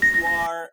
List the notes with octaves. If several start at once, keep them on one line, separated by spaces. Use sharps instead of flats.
A#6
A#6
A#6